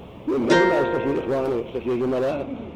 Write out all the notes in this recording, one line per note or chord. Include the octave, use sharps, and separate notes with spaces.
F4 A#4 C5